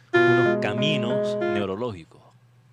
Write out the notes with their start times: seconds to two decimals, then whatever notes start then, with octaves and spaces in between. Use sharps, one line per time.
0.14 B2 F4
0.45 G#3
0.78 G#3
1.10 G#3
1.41 F4